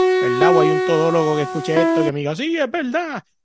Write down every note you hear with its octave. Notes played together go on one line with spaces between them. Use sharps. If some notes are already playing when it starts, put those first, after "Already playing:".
Already playing: F#4
F#4
E4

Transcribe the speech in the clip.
¿verdad? O hay un todólogo que escuche esto que me diga, sí, es verdad,